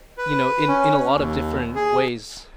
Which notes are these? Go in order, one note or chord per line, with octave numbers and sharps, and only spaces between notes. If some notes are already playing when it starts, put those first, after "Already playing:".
B4
C#4
D#2
G#4